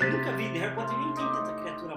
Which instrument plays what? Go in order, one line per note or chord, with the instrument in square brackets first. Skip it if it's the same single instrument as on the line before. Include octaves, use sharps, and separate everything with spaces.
[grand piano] C3 C4 [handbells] F#6 A6 B6
[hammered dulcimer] A2 F4
D#4 G4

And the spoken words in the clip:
e nunca vi. Harry Potter nem tem tanta criatura